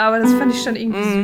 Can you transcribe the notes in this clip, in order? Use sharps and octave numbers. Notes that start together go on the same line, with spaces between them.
B3